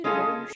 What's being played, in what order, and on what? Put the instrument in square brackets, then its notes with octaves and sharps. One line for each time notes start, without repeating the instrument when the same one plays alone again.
[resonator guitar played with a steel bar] G#3 C#4 F4 A4